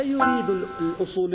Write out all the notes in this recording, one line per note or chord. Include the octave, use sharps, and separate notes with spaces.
G5 C6 E6 F#6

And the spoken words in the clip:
يريد الأصول